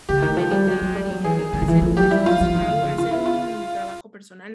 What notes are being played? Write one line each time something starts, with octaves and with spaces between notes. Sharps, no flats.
C#3 G4
D#3
F3
G3
F#3
F#3
G3
F#3
E3 G#4
D#3
E3
D#3
E3
F3
F#3 G4
G3 E4
F#3 F4
F3
D#3
D3
C#3
F4
E4
F4